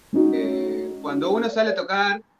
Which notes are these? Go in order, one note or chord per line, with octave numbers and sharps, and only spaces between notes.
G#3 C#4 D#4 F#4